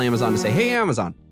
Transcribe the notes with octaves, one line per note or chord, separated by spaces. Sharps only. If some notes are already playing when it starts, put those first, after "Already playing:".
F3 F#3 A#3 C#4 F#4